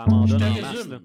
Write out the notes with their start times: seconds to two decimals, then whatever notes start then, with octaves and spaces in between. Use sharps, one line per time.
0.06 G2 A3